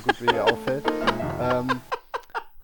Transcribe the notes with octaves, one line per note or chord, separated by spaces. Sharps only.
C#4 G#4 A4 F5
A3
A#3 D#4 F4 A4 A#4 C5
A#2 G#3 D#4 C5 E5 F6
G#1 F2 C3 D#5 E5
G#5 A5